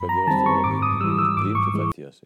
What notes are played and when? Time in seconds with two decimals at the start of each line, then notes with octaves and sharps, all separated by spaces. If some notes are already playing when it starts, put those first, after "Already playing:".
Already playing: F#2 B5
0.09 A#5
0.27 D#3 G3 C4 A5
0.46 C#6
0.64 G#2 D6
0.82 D#6
1.01 E3 G3 E6
1.18 E6
1.37 G#2 D6
1.55 C#6
1.74 E3 G#3